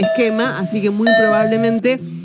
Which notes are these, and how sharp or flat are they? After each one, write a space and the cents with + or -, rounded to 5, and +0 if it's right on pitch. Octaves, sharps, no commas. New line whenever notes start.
E5 -25
E5 +20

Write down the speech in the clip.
esquema, así que muy probablemente